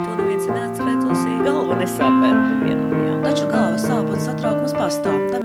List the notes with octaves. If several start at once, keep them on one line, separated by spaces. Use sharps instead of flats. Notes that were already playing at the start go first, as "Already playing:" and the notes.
Already playing: F3
G4
A#2
C4
F3
G4
A#2
C4
A3
D#3
D#3
D4
A3
D#3
D#3
D4
D4
G3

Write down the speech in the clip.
to neviens neatcerētos, ja galva nesāpēt nevienam. Jā. Taču galva sāp un satraukums pastāv. Tam